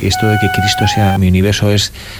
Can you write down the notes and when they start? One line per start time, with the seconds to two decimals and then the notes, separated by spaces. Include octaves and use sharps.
0.12 F#5
0.83 G#5
0.94 G5